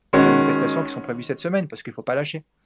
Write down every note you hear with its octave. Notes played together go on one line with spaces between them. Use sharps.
D#3 G#3 C#4 F#4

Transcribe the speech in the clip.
manifestations qui sont prévues cette semaine parce qu'il ne faut pas lâcher.